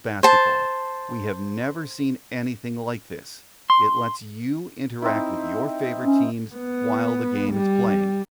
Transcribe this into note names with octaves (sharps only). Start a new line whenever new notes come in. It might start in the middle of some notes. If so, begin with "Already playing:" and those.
C5 A5
C6
C4 D#4 E4
C#4
B3
G3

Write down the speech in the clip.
Basketball. We have never seen anything like this. It lets you interact with your favorite teams while the game is playing.